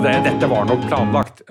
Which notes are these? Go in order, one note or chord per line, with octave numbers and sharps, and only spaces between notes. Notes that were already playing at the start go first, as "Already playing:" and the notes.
Already playing: A2 G#3 C#4
C#3 E3
B2 D3
B2 D3
C#3
B2
A2
G#2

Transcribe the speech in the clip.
det, dette var nok planlagt.